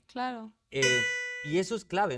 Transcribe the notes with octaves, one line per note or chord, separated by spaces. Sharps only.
B4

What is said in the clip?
Claro. Eh, y eso es clave,